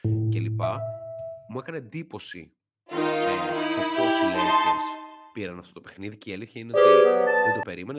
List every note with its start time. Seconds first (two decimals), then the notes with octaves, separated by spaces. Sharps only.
0.05 A2
0.63 E5
2.92 D#3 D#4 F4
3.54 D#4 E4
3.95 G4
4.37 D#4 A5 C6
6.74 G4 G#4 B4 C5 D5
7.04 F#3 B3
7.26 A5